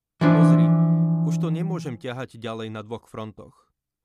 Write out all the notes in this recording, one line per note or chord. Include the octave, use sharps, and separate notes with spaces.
E3 F3 D4